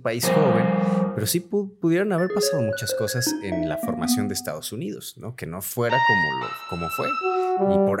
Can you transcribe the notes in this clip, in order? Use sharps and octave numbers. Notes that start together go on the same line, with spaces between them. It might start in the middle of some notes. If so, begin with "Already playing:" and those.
F3 G3 A#4 C5
A6
G#4
C#5
F#6
C5
G#6
D#4
E5
A#3
B3
A#5
E6
F#4
G3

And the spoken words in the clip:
país joven, pero sí pudieron haber pasado muchas cosas en la formación de Estados Unidos, ¿no? Que no fuera como, lo, como fue. Y por